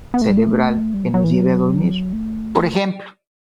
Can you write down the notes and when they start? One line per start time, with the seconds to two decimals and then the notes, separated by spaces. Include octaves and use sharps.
0.14 B3
0.22 A3
0.29 G3
0.37 A3
0.94 G3
1.03 F#3
1.14 F#3
1.24 E3
1.33 F#3
2.13 A3